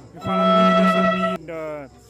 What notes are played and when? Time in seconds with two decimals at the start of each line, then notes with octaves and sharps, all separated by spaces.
0.22 F#3 E5